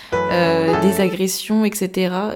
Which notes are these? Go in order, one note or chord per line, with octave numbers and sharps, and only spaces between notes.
F#2 E3 A3 C#4 B4
F#2 E3 A3 C#4
G#4
F#2 E3 A3 C#4 A4